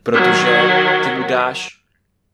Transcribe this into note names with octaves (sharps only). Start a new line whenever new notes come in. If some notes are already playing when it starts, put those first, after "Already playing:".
D#3 F#3